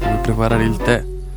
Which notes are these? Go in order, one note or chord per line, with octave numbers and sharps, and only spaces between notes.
C3 F4 C5 F5 G5 A5
D2 F#3 G#3 A#5
B3 D4 D#4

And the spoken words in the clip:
come preparare il tè